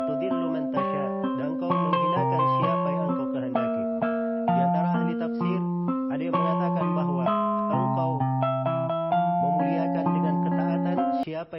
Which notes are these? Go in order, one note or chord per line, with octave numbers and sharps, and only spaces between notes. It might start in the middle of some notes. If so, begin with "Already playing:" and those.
Already playing: C4 E5
C4
G3 C#5
C4
F3 C#5
C5
C3 A#4
C5
F3 C#5
C4
A#3 E5
A#3 E5
F3 F5
A#3
F3
C4
F3 C#5
F3
G#3 E5
C3
C3
E5
E3 E5
E5
F3 F5
C#4
F3
C#4
C4 F5